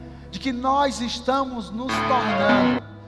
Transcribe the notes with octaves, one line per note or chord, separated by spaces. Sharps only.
D2 A2
C#5 D#5 F5
C#2 F#2 B3